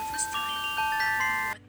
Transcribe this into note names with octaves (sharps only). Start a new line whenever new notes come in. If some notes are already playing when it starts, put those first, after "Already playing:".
Already playing: A5
G6
D6 F7
G7
G6
F7
A5 G6
A6
G6 B6
A6
C6 C7